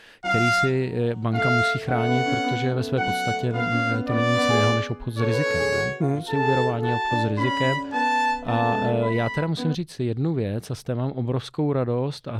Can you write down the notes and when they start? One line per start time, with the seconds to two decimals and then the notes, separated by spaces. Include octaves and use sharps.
0.24 F#3 F5
1.33 A3 F5
1.89 A3 F#5
2.06 B3
2.25 C#4
2.44 B3
2.71 A3
2.98 F#3 F#5
3.26 A3
3.53 B3 F5
3.72 C#4
3.90 B3
4.08 B3 D5
4.35 B3
4.49 G#4
5.18 A4 C#5
5.32 B4
5.46 A4
5.59 G#4
5.73 F#4
6.01 F4
6.28 A4 A5
6.41 G#4
6.55 A4
6.69 A4
6.83 F#4 A5
7.10 D4
7.38 C#4 B5
7.93 B3 A5
8.48 B3 A5
8.60 A3
8.71 G#3
8.82 A3
9.03 B5
9.57 B3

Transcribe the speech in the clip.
který si eh, banka musí chránit, protože ve své podstatě to není nic jiného než obchod s rizikem. Jo? Hmm. Prostě uvěrování je obchod s rizikem. A e, já teda musím říct jednu věc a s té mám obrovskou radost a